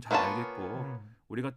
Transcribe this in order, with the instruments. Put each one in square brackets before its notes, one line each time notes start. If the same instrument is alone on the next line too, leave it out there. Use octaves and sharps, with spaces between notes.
[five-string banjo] A#3 B3 C#4 F4 A5